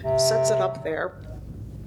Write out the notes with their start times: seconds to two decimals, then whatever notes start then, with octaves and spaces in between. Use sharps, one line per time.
0.04 C3